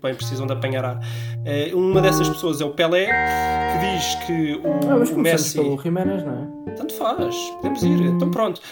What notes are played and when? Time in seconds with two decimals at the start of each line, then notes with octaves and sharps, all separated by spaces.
0.21 A#2
1.93 G#1 D#3 F#4 G4
3.07 D#2 A#4 F#5 G6 A#6 C7
4.64 F3 C#4 D5
6.05 D4
6.67 A3
7.18 F4
7.63 C#4
7.82 F3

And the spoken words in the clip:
bem, precisam de apanhar ar. Eh, uma dessas pessoas é o Pelé, que diz que o, Ah, mas o Messi. pelo Jiménez, não é? Tanto faz, podemos ir. Então pronto.